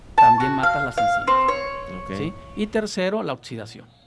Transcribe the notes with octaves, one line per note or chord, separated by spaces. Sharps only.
A5
F#4
F5
F5
C4
C#5